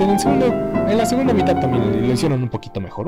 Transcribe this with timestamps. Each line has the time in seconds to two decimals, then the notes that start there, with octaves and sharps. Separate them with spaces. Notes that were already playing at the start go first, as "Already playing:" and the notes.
Already playing: D#2 D#3 G3 G#5
0.09 G5
0.25 C#2 C3 D#3 G3 F5
0.50 E5
0.74 C2 A#2 F3 E5
0.99 F5
1.24 F2 C#3 F#3
1.40 F#5
1.56 F#5
1.72 C2 A#2 G3